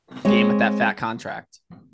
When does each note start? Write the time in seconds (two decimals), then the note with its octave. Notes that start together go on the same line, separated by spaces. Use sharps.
0.25 G#3 C4 C#5